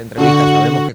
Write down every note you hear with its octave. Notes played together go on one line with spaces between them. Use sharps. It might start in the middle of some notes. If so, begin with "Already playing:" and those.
D3 F#4